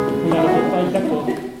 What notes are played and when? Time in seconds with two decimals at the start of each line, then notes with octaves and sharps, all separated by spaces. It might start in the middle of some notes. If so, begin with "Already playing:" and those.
Already playing: E2 C#3 G#3 B3 G#4
0.38 E4
0.47 F#4
0.56 G#4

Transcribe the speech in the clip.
on a le droit de ne pas être d'accord.